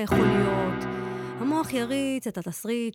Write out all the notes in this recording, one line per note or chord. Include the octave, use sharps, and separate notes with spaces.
C2 B2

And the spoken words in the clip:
יכול להיות. המוח יריץ את התסריט